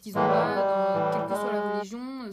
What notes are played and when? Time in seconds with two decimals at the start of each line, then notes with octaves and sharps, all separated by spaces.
0.15 A2 E3 G#3 A#3
0.29 G3 A3
0.41 G#3
0.55 G3
0.94 A2 E3
1.29 G3
1.33 G#3